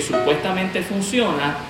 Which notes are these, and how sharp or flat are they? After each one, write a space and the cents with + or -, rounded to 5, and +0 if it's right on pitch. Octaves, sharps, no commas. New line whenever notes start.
F#4 -15 D#5 +35